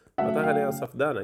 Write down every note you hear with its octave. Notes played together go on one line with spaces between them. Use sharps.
C#3 F#3 A3 E5 F#5
F5 G5
C#3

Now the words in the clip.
Patachalei Safdana.